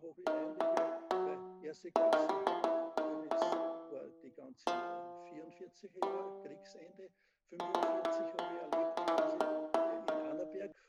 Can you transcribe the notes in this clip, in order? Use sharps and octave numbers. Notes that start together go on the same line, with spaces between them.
D#3
E3
E3
F#3
E3
D#3
G3
F3
E3
D#3
E3
F3
E3
F3
G3
F3
F3
E3
E3
F3
E3
F3
E3
D#3
D#3
E3
D#3